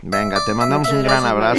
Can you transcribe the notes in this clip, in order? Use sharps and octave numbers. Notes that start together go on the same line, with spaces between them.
E5
D5
E5
E5
D5